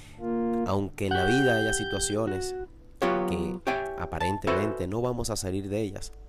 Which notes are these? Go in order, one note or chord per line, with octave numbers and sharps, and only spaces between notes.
A#3 F4
G4 F#5 G6
F#4
F#3 B3 F4 G4 C#5
G4 C#5 E5 G5 G#5
A5
F#4 A4 B4 C5 E5 G#5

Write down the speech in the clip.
Aunque en la vida haya situaciones que aparentemente no vamos a salir de ellas,